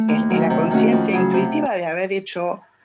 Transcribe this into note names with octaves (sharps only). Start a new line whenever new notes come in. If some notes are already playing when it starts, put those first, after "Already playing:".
Already playing: A3
D#2
D#3 F#3
C3
D#3 A3 C#4 F#4
F2
C#3 F#3
C3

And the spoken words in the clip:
Es, la conciencia intuitiva de haber hecho